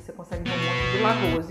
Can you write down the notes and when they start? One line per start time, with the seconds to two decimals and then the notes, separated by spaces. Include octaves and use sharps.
0.46 B2 B3